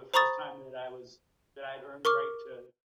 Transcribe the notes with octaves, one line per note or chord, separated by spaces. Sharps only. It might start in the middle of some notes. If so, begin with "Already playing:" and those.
C5 A#5 B5 C#6 D#6 A6
A#4 C#6 D6 F6